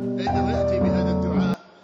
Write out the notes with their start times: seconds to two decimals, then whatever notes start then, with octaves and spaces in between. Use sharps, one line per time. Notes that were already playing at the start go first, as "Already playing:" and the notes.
Already playing: B2 G3
0.27 E2 B2 G3 G5
0.54 D5
0.80 E2 C#3 F#3 A3
1.34 C#3 F#3 A3